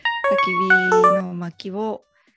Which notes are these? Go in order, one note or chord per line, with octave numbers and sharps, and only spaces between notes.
A#5
C#5
C#6
F#5
A4
D5